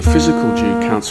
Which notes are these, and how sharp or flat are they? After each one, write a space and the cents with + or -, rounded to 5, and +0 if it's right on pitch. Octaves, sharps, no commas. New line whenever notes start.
A#3 +5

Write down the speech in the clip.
physical Jew counts